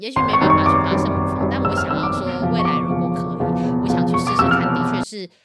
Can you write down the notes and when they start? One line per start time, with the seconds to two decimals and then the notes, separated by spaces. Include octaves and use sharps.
0.16 G#1 C6
0.33 C#6
0.41 F#2 D#3 G3
0.50 C#6
0.66 G#1 D6
0.91 F#2 D#3 G3
1.16 G#1
1.40 F#2 D#3 G3
1.65 G#1 E6
1.77 F6
1.90 F#2 D#3 G3 E6
2.03 D6
2.16 E1
2.40 E2 C#3 F3
2.59 C#6
2.65 E1 D6
2.89 E2 C#3 F3
3.15 E1
3.40 E2 C#3 F3
3.64 E1
3.88 E2 C#3 F3
4.14 E1 C#6
4.27 D6
4.39 E2 C3 F3 E6
4.51 F6
4.63 E1